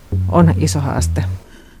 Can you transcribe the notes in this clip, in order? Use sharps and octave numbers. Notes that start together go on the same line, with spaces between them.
F#2
F#2
E2
F#2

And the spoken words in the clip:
on iso haaste.